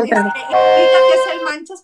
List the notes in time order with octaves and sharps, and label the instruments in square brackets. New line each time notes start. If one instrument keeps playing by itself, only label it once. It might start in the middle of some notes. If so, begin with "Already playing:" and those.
[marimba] G5 A#5 F#6
[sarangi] C5 [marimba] D#5 F#5 C#6